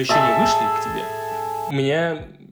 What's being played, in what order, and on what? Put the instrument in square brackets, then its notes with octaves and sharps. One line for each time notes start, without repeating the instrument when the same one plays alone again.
[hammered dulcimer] G#4 A4 E5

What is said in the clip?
еще не вышли к тебе, у меня